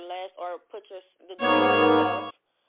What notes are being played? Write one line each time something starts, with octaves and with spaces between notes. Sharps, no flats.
G#2 A#3 B3 C#5